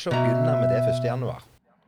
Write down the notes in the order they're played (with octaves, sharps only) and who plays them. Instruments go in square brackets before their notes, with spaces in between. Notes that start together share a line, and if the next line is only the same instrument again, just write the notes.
[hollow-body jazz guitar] B2 A#5 [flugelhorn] E5